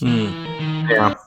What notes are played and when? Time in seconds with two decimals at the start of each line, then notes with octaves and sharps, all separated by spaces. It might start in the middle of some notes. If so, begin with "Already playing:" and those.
0.07 E3
0.45 A#4
0.60 D#3
0.91 D4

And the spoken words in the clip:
Hmm. Yeah.